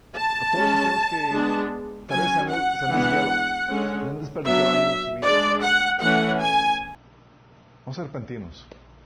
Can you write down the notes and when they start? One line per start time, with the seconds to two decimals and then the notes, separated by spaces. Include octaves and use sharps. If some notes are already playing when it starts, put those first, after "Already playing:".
0.17 A5
0.56 G#3 C#4
1.33 G#3 B3 D4
2.12 F#3 C#4 G#5
2.51 F#5
2.90 E3 G#3 B3 D4
3.68 D3 G#3 C#4
4.46 F#3 B3 D4 E5
5.24 G#3 D4 D5
5.63 F#5
6.02 E3 A3 C#4 F#5
6.41 G#5